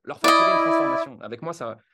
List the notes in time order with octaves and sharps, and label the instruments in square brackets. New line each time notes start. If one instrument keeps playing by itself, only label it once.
[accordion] E4 [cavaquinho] D5 D#5